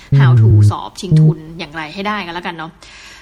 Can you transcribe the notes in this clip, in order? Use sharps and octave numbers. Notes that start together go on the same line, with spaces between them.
C#3
B2
A2
G#2
D#3